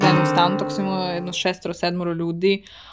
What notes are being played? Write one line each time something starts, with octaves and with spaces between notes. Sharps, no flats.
D3 D#3 C4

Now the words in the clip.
mene u stanu, tako sam imala jedno šestoro, sedmoro ljudi,